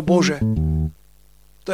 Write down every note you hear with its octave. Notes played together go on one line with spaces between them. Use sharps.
F#3
A2
D#2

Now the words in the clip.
Bože. To